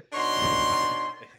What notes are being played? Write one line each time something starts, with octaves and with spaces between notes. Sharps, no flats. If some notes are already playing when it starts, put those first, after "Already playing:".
B2 D4 D#4 C#5 C6